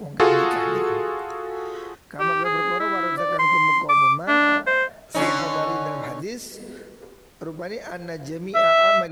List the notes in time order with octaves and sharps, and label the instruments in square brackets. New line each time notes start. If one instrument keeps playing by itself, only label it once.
[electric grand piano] F4 F#4 G#4 A4
[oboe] G4
G#4
E4
D5
C6
D6
D4
C5
[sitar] D3 C#4 D#4
[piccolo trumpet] E5